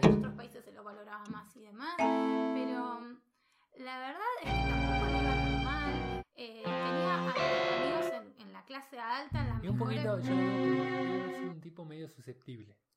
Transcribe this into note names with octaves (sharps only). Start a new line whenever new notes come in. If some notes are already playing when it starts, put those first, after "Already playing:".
D2 G#3
A3 C4 E4 E5 G#5 A#5
A#1 C#3 G5
F#2 B2
F3 C4 C5
F4 F#4 C#5 D5 E5
F1 A#2
B2
C4 F#4